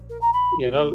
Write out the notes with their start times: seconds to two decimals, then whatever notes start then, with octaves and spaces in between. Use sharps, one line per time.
0.10 A#4
0.21 A#5
0.33 B5